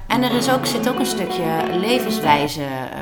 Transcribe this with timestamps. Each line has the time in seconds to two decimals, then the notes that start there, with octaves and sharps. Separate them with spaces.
0.13 C#3
0.30 E3 B3 A4 C#5
0.45 C#3
0.62 E3 B3 A4 C#5
0.78 A3
0.93 F#4 B4
1.11 A3
1.27 F#4 B4
1.42 A2
1.58 A3 F#4
1.74 A2
1.90 A3 F#4
2.06 A3
2.23 C#4 E4 B4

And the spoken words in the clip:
En er is ook, zit ook een stukje levenswijze uh,